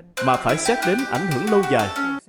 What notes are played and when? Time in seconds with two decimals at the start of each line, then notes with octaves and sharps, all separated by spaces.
0.17 C4 F#6
0.34 C4
0.49 E4
0.65 G4
0.82 G4 F#6
0.99 G4
1.15 G4
1.31 G4
1.47 F#4
1.63 F#4
1.79 A4
1.96 C#4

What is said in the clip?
mà phải xét đến ảnh hưởng lâu dài.